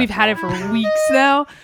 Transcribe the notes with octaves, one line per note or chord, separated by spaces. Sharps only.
A2
E4
C3
D#5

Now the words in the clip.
we've had it for weeks now.